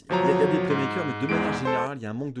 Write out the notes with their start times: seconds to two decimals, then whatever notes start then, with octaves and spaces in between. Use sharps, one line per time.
0.09 G1 F3 F#3 A#5
0.70 G#2
1.29 E2 G#2 G#3 D7
1.65 A4 C5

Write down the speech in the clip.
il y, a, des playmakers, mais de manière générale, il y a un manque de